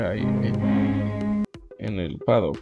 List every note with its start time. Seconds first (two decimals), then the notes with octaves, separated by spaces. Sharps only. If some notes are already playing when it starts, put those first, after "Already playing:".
0.18 G#2 C3 G#3
0.59 G#2 C4 C#4
1.02 G#3